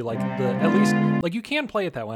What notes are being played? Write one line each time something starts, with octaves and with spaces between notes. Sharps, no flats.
C3 G3 C4
D3 G#3 B3 F4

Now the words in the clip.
Like the at least like you can play it that way.